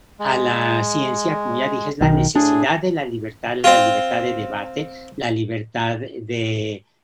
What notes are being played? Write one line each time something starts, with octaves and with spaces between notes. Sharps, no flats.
G#3
B1 D#3
A2 D4 G#4
C4 F4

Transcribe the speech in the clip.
a la ciencia, como ya dije, es la necesidad de la libertad, la libertad de debate, la libertad de